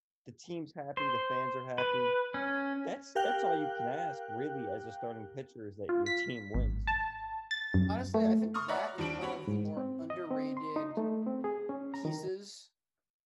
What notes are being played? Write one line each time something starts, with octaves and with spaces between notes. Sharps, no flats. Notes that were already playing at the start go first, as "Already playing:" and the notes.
C5
B4
C#4
G4 A#4 F5 G5 F#6
F4
B6
G#1
A5
A6
F#2
A3
C6 C#6 D#6 F6
C#5 D5 E5 F#5 A#5 B5
D#2 F3 G3 D4 D7 F#7
C4 F#4 C#5 B5
G#2
C4
D#5
C4
C6
D#4
A3
C4
G#4
C#4
A#5
D#3